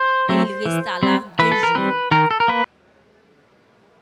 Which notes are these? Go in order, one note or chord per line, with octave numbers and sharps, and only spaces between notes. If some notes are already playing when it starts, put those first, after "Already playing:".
Already playing: C5
F#3 A3 C4
E3
G3 C4
E3 B4
A4
A#4
G3 C4 B4
D#3 A#4
A4
A#4
A#3 B4